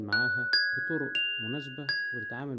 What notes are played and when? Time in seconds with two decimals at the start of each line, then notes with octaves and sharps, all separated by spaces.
0.13 F#6
0.53 G#6
1.15 F7
1.89 G#6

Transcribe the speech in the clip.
معاها بطرق مناسبة وتتعامل